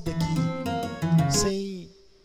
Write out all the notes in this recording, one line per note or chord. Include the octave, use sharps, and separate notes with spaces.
E3
D4
C4
A#3
C#5
E3
C#3
G#3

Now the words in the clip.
daqui sem